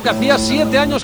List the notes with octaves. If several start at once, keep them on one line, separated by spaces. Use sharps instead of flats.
A2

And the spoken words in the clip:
que hacía siete años